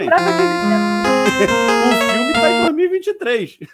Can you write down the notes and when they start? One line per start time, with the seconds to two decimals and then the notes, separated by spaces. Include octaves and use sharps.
0.17 F3 F4
0.28 E4
0.39 F4
0.60 G#3
1.04 C4 G#4
1.26 C5
1.47 A#3 C5
1.68 G#4
1.91 E5
2.01 C#5
2.09 E5
2.34 A#3 F5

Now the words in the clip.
lembrava que existia. o filme tá em 2023.